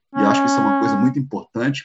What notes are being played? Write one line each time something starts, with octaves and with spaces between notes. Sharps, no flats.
C#4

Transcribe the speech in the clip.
e acho que isso é uma coisa muito importante